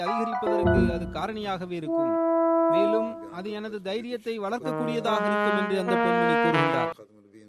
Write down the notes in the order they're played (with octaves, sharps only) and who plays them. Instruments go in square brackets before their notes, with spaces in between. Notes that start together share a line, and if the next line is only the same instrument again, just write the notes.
[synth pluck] F5 G#5 B5 D6 D#6
F#5 B5
F4 C5 E5 A5
E2 A2 F#3 F4 E5 F#6
A1 F#3 A#3
[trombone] E4
D#3
G#3
A#3
E3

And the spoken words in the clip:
அதிகரிப்பதற்கு அது காரணியாகவே இருக்கும். மேலும் அது எனது தைரியத்தை வளர்க்கக்கூடியதாக இருக்கும் என்று அந்த பெண்மணி கூறுகின்றார்.